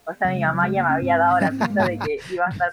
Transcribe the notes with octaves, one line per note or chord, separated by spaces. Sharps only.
F2 C#3 F#3
G#3
F3
F#3
G#3
A#3
C#4
G#2 C4
C#4
C4
A#3
G#3
G#2 A#3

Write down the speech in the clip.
O sea, mi mamá ya me había dado la pista de que iba a estar